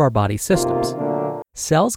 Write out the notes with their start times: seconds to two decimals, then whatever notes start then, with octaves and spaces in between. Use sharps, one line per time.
0.52 B1 C3 D#3 A#3 F4
0.97 A#2 D3 F#3 A3 A#3 D4